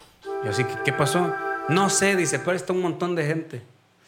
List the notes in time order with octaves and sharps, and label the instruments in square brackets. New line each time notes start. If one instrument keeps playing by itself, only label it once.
[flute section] E4 G4 A4 G6